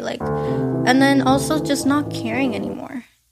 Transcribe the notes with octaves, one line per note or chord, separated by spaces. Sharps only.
D2
C3
E3
C3
D2
E3
A1
E3
G2
B3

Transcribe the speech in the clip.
Like, and then also just not caring anymore.